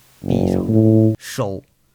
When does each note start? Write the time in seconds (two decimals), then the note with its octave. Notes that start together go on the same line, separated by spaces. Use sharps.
0.24 F#1
0.68 A2